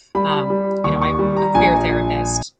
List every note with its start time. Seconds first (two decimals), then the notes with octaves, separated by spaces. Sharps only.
0.15 G3 B5
0.50 G3
0.84 D#2 C#6
1.02 C#6
1.19 G3
1.36 A#5
1.54 A#1 G#5
1.89 A#1